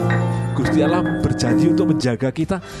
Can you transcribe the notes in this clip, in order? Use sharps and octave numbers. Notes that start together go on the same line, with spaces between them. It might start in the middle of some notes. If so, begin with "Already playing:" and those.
Already playing: A#2 F3
A#6
G#2 F3 A#6
G#6
G#6
G#2 F3 A#6